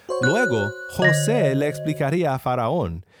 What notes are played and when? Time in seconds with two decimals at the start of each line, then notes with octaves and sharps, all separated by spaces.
0.09 F#4 C5 C#5
0.23 F#6
1.02 D3 D#5 A#6